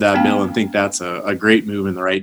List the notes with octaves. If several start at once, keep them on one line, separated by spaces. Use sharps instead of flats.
A3 B3 C#4 D4 F5 G5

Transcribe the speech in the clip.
that bill and think that's a, a great move in the right